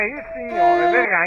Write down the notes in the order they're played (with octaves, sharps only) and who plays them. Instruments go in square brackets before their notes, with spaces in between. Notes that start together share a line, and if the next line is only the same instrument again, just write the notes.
[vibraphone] E5
[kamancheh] F4 [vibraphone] E5 F5